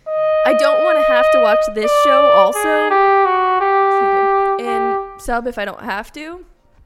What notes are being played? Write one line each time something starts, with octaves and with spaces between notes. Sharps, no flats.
D#5
D5
G#4
G4
F#4
G4
G4